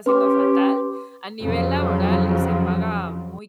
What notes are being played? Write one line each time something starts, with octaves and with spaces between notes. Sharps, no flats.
C#4 G4 B4 C6 D6
F2 C#3 F3 F#3